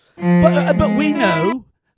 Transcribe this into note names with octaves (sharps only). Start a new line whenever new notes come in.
F3
G#3
E4